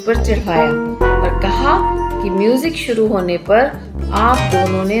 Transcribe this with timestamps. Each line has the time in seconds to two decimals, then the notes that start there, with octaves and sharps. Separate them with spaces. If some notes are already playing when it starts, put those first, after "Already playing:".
0.14 C2
0.56 A#3 A#4
1.01 F1 F4 F#4 B4 A#5
3.95 C#2
4.16 E4
4.34 C3 D#5 A#5
4.50 G2 A#4 C#5 G5
4.66 D3